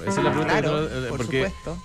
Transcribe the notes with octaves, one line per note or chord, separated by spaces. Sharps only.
G3
F2
G#2